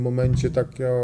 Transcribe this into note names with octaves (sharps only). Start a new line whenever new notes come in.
A2
C#3
D#3